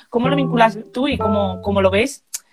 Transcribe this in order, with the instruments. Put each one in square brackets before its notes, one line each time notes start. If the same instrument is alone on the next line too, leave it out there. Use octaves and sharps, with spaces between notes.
[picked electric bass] E3 [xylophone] G4 C#5 G5 C#6
[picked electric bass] E2
[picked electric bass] F#2 [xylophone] A4 E5 A5 E6
[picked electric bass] F#2